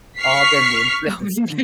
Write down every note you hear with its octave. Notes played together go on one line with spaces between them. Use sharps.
C#6 F6 B6 C7